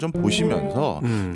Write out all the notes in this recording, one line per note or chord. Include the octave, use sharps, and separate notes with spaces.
F3
G#3
A3
G3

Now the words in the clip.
좀 보시면서 음.